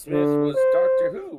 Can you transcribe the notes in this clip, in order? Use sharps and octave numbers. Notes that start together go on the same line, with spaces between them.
D3
C5